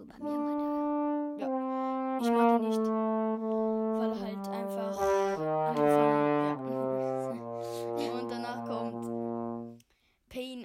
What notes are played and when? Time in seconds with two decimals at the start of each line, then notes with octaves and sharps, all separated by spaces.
0.23 D4
1.41 C4
2.21 A#3
2.59 A3
3.38 A3
4.17 G3
4.97 G3
5.36 D#3
5.75 D3
6.55 C3
7.33 A#2
8.52 A#2
8.91 A#2